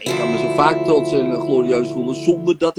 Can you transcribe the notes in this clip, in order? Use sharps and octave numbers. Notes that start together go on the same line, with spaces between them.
D2 F3 E4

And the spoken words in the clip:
ik kan me zo vaak trots en glorieus voelen zonder dat